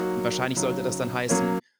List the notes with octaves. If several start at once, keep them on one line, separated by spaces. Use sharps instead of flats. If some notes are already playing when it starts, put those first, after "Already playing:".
Already playing: F#3 A#3 D#4 F#4
C#3 F#3 D#4
F#3 A#3 C#4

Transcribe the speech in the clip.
Und wahrscheinlich sollte das dann heißen